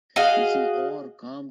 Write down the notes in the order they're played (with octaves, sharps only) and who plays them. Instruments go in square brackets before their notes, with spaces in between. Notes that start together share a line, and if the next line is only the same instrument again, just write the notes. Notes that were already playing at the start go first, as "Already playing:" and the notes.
[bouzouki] F#4 G#4 D#5 F5